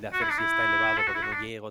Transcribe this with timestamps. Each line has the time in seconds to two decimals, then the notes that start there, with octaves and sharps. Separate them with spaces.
0.13 F#4
0.21 E4
0.30 D4
0.38 E4
0.98 A4
1.07 F#4
1.14 E4
1.22 F#4
1.32 D4